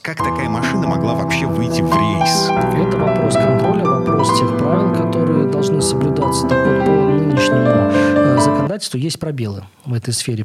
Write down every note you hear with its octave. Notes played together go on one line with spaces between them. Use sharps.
E2 C6
E2
C3
E3
E3
E2
E2
E3
E3 C6
E3
G5
G3
G5
B1
G3
B1
E5
A2
E5
G3
F3 G5
B3 D6
A2 D6
B5
B3 C6
B3
F3
A2
B3
G3
G3
E2
C3
E2 B5
C3
C5
G3
G4
G3
D4
D4
C5
A3
D5
G2
D3 C5
D3 D5
A3 B5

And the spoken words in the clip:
Как такая машина могла вообще выйти в рейс? Это вопрос контроля, вопрос тех правил, которые должны соблюдаться. Так вот, по нынешнему э, законодательству есть пробелы в этой сфере.